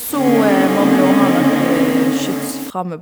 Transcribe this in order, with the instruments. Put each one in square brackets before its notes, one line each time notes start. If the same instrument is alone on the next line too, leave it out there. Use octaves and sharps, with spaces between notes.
[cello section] D3 A#3 C4 C#4 D#4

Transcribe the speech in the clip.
så eh, må vi jo ha noe eh, skyts framme